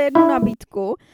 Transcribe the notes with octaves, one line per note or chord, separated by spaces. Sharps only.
E4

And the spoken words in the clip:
jednu nabídku